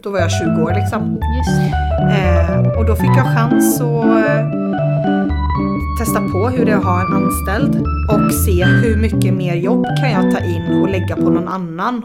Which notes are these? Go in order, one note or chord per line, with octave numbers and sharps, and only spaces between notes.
G2 E5
F#5
E3 A3 E5
G2 F#5
E3 A3
D2 A5
D3 F#3 G5
D2 F#5
E5
D3 F#3 F#5
E2 D5
E5
B2 F#3 D5
D5
E2 C#5
B2 F#3 A5 B5
A5
D3 G5
A3 C#4 E4 G5
D3
A3 C#4 E4 F#5
E5
D3 D5
E5
G3 D4
F#5
D3 E5
G3 D4 F#5
D2 B5
B5
C#3 G3 D4 C#6
D2
C#3 G3 D4
G2
E3 G3 B3 D4
G2 D6
E3 G3 B3 D4
D2
C#3 E3 A3 D4
D2 E6
C#3 E3 A3 D4 E6
E2
B2 G3 C#4 G6
E2
B2 G3 C#4
D3
F#3 B3
F#5
D3 G5
F#3 B3 A5
G2
E3 B3 E4
G2
E3 B3 E4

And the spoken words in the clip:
Då var jag 20 år liksom. Just det. Eh, och då fick jag chans att eh, testa på hur det är att ha en anställd och se hur mycket mer jobb kan jag ta in och lägga på någon annan